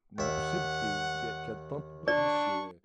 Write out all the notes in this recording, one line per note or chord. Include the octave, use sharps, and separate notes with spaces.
D#2 E5 F#5
D4 D5 C#6